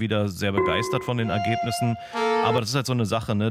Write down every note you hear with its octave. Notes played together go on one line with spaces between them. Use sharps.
F#4
F5
A#3 A4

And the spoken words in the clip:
wieder sehr begeistert von den Ergebnissen. Aber das ist halt so eine Sache, ne?